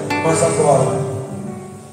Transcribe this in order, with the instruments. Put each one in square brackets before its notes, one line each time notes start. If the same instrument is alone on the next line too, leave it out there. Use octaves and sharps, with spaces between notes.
[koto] D4
[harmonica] G#3